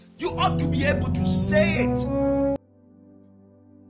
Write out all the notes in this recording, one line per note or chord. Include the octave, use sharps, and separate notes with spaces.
F#1 E2 C#3 E3
F#3
F#3
C#2 B2 G3
B3
C#4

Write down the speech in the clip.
You ought to be able to say it.